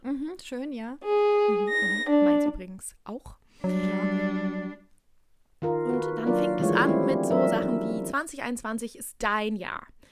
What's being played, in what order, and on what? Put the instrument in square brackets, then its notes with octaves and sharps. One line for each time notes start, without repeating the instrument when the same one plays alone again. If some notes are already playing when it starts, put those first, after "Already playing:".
[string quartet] G#4
A#6
D4
[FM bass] F#3 [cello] G3 D4
[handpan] D#3 F4 A#4
F#4 B4
F#3 A#3 D4 F4 A#4 D5
D#3 E3 G#3 A3 F4 C#5
G3 A3 C4 C#4 E4 G4
F#3 D4 A#4 E5